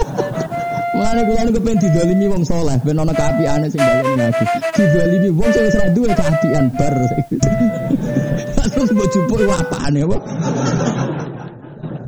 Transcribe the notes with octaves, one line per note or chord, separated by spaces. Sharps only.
D5
E5
F5
F5
E5
E5
E5
C5
D5
E5
F5
E5
E5
D5
D5
F5
E5
D5
E5
F5
E5
D5
D5
C5
B4
C5
B4
C5
B4